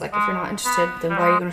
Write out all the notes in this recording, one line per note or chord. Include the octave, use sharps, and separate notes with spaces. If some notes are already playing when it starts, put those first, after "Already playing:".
G#3
B3
G3
G#3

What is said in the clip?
Like if you're not interested, then why are you gonna